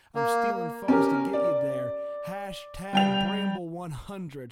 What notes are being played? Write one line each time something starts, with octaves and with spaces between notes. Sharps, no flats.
A#3
C#4 G4 A#4
D5
G3 G5 F7